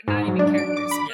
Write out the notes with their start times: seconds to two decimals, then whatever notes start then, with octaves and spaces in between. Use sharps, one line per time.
0.08 G#2
0.28 F#3
0.39 D4
0.58 D7
0.77 D6
0.91 B5